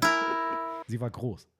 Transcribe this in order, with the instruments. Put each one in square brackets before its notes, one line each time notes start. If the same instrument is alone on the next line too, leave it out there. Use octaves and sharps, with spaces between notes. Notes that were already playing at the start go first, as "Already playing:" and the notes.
[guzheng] E4 A#4